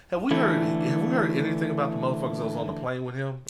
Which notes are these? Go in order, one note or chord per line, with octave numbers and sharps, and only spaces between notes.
D3 E3 A3